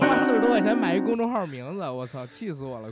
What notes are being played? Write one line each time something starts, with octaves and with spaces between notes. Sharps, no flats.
C4 D4 D#4 F#4 F#5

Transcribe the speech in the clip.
花四十多块钱买一公众号名字，我操，气死我了！